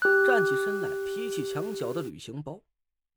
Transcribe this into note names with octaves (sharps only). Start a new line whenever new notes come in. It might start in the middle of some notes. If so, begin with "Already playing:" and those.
G4 F#6